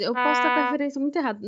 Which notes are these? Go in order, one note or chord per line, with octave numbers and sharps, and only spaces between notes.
B3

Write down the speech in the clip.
Eu posso estar com a referência muito errada.